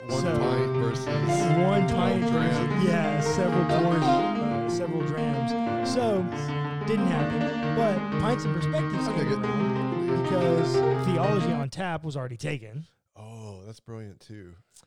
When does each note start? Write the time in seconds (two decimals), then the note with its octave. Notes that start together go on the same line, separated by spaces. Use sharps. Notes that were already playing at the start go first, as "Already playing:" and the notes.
Already playing: C5
0.09 A#2
0.25 A#2
0.42 C3
0.58 C3
0.74 C3
0.91 C3
1.06 D3 D5
1.23 F3
1.29 F5
1.40 D3
1.51 F5
1.56 D3
1.72 C3 F5
1.89 A#3
2.06 A#3
2.22 A#3
2.38 D3
2.55 D3
2.70 G#3
2.87 G#3
3.03 D#3 F5
3.19 D#3
3.25 A#4
3.36 A#3
3.48 D#3 G#4
3.69 D#3 F4
3.81 D#3 F4
3.91 D#4
4.02 C4
4.07 F4
4.13 D#4
4.18 G#3
4.35 A#3
4.51 A#2
4.68 F3
4.84 F3
5.00 D#3
5.17 A#3
5.33 A#3
5.50 A#3
5.66 A#2 D4
5.82 C4
5.99 A#2
6.15 A#2
6.32 D3
6.48 D3
6.64 D3
6.81 G#3
6.97 A#3 C4
7.13 D#3
7.19 D4
7.30 A#3
7.41 D4
7.47 A#3
7.63 D#3
7.79 G#3
7.96 G#3
8.12 D#3
8.28 D#3
8.45 D#3
8.61 D#3
8.78 D#3
8.93 C4 D#4
9.10 G#3
9.26 G#3
9.43 G#3
9.60 C3
9.75 C4
9.92 F3
10.08 C3
10.24 C3 D#4
10.41 C3 F4
10.58 C3 F4
10.74 C3 G4
10.83 A#4
10.90 C3 G#4
11.07 C3
11.23 D#3 D#5
11.40 A#3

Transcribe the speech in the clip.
One So, pint versus one 12 pint versus yeah, several pours, uh, several drams. Oh, so goodness. didn't happen. But pints and perspectives I came around I dig it. because theology on tap was already taken, Oh, that's brilliant too.